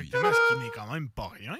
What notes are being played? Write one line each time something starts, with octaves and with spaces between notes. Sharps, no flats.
B4
G#4
A#4